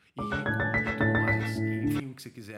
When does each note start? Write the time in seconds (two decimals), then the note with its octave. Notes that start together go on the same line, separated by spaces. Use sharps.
0.19 G#3 D6
0.32 F#6
0.46 A2 G#6
0.60 A6
0.73 A3 B6
0.87 B6
1.00 A2 A6
1.15 A6
1.28 A2 B6
1.55 A2
1.83 D3